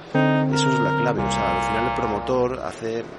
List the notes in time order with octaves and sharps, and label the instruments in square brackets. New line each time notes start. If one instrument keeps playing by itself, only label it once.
[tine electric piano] D3 C4 [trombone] D#4
[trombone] A#4
[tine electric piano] C2 [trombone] A#2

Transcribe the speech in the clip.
Eso es la clave. O sea, al final el promotor hace